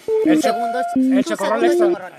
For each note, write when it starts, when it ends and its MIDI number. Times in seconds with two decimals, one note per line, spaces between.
0.08 0.24 69
0.25 0.41 63
0.43 0.94 77
0.96 1.22 60
1.39 1.56 82
1.61 1.94 65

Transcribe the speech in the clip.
tu El cho- segundo, el tu chocorrol segundo chocorrol.